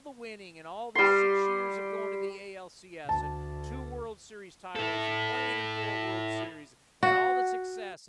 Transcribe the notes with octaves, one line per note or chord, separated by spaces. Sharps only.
G3 C6
D2 A5
E4 A4
F#4